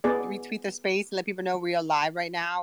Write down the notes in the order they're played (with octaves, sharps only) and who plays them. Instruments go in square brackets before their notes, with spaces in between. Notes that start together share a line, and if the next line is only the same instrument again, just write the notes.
[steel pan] B3 G#4 D5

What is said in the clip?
retweet the space and let people know we are live right now.